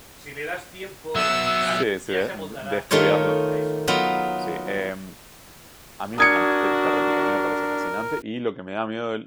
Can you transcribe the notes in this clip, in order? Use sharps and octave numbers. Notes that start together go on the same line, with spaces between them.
F#3 B3 E5 E6
D#3 A3 D#4 F4 C#5
F#3 B3 D#4 F4
D4 F#4 A#4 D#6 G#6 C#7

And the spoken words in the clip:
Si le das tiempo y tal, sí, sí, ya de, se amoldará de estudiarlo. a eso. Sí, eh, a mí, te, te repito, a mí me parece fascinante y lo que me da miedo de,